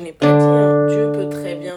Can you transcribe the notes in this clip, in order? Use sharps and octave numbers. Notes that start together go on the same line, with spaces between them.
D3 D4